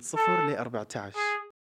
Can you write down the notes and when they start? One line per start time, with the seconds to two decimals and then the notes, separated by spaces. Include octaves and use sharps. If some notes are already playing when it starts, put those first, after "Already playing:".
0.16 A4
1.15 G#4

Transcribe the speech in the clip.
صفر ل 14